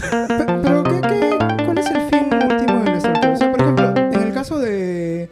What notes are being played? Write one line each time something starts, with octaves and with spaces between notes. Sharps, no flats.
A#3
A#3
F3 A5
F3 G5
C3 D#5
A#3 F5
D4
D#5
A2 F5
G5
D4 A5
D4
G5
D4
D4 A5
A#3
G5
A#3
G3 A5
D4
A#3
A5
C4 G5
C4
C3
G3 F5
C4
G3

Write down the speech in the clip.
Pe- Pero, ¿qué, qué, cuál es el fin último del stalkeo? O sea, por ejemplo, en el caso de.